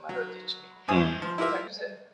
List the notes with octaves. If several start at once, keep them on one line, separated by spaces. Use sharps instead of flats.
F#3
G#1 G2 C5 G#5 D#6
F3
E4 F4 G4 A#4 E5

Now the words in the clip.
a rodičmi. Mm. Takže